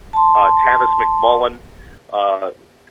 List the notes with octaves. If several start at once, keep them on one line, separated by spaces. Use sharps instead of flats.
A5 C6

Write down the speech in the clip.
Uh, Tavis MacMillan, uh,